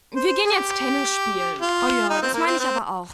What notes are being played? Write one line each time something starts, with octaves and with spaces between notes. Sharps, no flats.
C5
C5
G#4
G4
F4
D#4
C4
A#3
C4
C4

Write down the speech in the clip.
Wir gehen jetzt Tennis spielen. Oh ja, das meine ich aber auch.